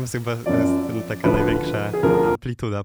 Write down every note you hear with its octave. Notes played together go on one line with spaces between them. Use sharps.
F#2 F3 D5
D2 D3 F3 B4
G#4
D2 D3 F3 A#4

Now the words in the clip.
jest chyba jest taka największa amplituda,